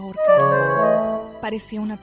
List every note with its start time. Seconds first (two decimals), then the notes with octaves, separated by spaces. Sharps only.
0.17 D#5
0.27 D5
0.36 C#3 C#5
0.51 C5
0.57 E3
0.67 C#5
0.77 A3
0.82 D#5